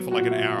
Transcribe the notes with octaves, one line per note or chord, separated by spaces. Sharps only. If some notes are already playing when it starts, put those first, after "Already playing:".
Already playing: F#3 B3
A#2 F#4 F#5
A#2 E5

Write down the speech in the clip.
for like an hour,